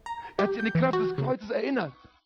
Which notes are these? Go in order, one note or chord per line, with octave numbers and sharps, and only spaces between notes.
A#5
G4
G6
E3
F#4
C#3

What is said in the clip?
Er hat sich an die Kraft des Kreuzes erinnert.